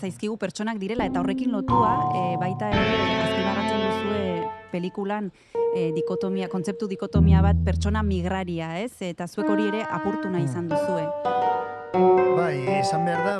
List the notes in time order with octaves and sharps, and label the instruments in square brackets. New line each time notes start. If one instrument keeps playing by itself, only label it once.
[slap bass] C4
[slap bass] A#2 D3 [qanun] F#3 B3 D#4 [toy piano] A#5 C6 D6
[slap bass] F#2 C3 [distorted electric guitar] A4 E5
[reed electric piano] A#4
E2
[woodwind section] D#4
[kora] D4
B3
A#4
F#3
C5
G3
B4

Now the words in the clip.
zaizkigu pertsonak direla, eta horrekin lotua, e, baita ere, azpimarratzen duzue pelikulan e, dikotomia, kontzeptu dikotomia bat pertsona migraria, ez? Eta zuek hori ere apurtu nahi izan duzue. Bai, esan behar da,